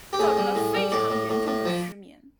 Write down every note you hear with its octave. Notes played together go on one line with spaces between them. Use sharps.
G4
A2 G#4
G3
A2
G3
A2 D5
A2
A2
A2
F3